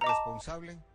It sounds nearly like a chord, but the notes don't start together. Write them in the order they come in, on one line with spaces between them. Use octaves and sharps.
A#5 D#5 D6 A5